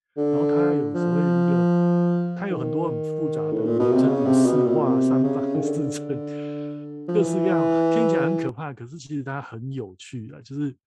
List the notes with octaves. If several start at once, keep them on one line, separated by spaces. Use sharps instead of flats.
D3
F3
D#3
A2
A#2
B2
C3
C#3
C3
B2
A#2
C3
C#3
D#3
D3
F3
E3